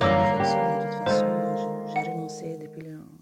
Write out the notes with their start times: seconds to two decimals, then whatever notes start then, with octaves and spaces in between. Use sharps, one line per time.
0.01 F#2 D3 E3 G3 A#3 C#5 D6 E6
0.36 C#4 G4 B4
1.06 D#3 G#3 D#4 F4 A4 C5
1.96 F#5